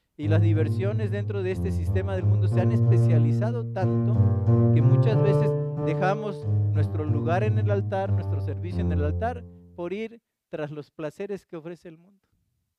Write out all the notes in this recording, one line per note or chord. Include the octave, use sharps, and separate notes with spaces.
G#2
A#2
G#2
F2
G2
G#2
A#2
A#2
A#2
G2
A#2
C3
D3
D3
G#2
G2
A#2
G#2
G2
F2